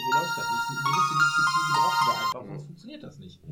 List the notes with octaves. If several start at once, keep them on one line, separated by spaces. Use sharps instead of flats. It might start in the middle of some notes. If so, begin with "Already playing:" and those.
Already playing: A#5
F6
C#6
D#6
F6
C6
A#5
C6